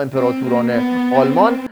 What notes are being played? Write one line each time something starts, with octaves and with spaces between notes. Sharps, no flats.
C4
A#3
B3
C4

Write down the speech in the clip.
امپراتوران آلمان